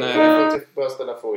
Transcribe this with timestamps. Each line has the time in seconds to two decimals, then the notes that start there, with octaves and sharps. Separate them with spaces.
0.13 D#4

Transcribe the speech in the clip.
Men, det eh, att jag börjar ställa frågor.